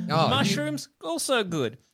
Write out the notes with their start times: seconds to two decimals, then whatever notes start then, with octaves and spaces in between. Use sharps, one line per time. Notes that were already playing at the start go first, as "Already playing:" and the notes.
Already playing: F3 A3
0.13 C#3
0.40 C#3 F3 A3